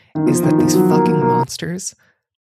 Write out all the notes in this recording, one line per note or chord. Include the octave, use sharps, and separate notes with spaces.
D#3
F3
D#3
F3
F#3
A#3
A#3
A#3